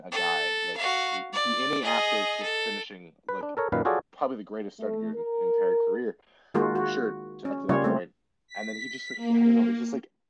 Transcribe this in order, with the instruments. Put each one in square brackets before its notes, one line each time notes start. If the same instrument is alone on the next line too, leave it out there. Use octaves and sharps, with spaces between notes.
[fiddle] A4
F#4 F5
D5
G#4 D#5
A4
[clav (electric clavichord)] B4
D4
A4 A#4 C#5
F#2 A#2 D#3 B4 F5
F4 F#4 G#4 A4 C#5 D5
[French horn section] A3
A#4
[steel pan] D#3 G#3 A#3 F4 F#4
F#4
C#4
C#3 G3 A#3 C#4 F4 C#5
A3 C4
[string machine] B6
A#3